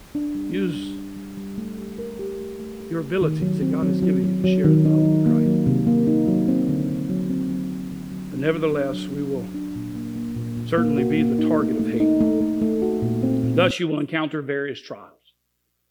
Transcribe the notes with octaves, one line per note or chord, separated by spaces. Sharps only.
D4
G3
D4
G3
D4
G3
G3
A3
G4
A#4
G4
A3
A3
G4
A3
D#3
F#3
C4
F#3
F#3
F#3
F#3
D#3
D#4
F#3
A#3
F#3
C3
A#3
D#4
F#3
C4
D3
D3
F#3
C4
F#3
C4
D3
F#3
D4
F#3
D4
F#3
F#3
F#3
D4
A#2
A#3
A#3
A#2
A#2
A#3
F#4
A#3
D#4
A3
A3
D#4
A3
A3
A3
F#4
A#2
C4
A#2